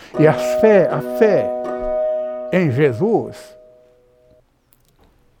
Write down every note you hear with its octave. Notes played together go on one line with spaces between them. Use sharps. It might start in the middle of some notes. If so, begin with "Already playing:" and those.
B3 F#4 D#5
B3 F#4 D#5
B3 F#4 D#5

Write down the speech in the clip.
e a fé, a fé em Jesus,